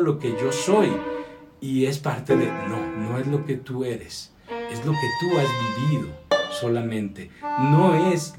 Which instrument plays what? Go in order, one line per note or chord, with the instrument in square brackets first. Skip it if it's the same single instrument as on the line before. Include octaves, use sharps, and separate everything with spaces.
[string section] D4 D#4 B4
[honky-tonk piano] E3 C4
[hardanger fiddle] A#3
A#5
C5
[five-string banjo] D5
[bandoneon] D4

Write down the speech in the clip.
lo que yo soy y es parte de, no, no es lo que tú eres, es lo que tú has vivido solamente, no es